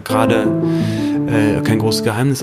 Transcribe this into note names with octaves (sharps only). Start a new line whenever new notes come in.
C4
A2
E3
E3
A2
D4
D3
D4
D3
A2
A3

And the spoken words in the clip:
gerade äh, kein großes Geheimnis